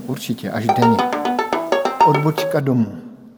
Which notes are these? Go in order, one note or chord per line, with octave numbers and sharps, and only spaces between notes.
G5
A#4
B3
D3
B3
A4
E3
C#5
C4
A#5
A4
C#5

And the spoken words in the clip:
určitě až denně. Odbočka domů.